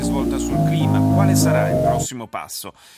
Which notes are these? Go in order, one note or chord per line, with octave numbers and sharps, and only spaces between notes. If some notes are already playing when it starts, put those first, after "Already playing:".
Already playing: A#1 D#4
F3
G#1
G#2 C4
G#1
D#3 D#4
D#5
C5
F1 D#5
F5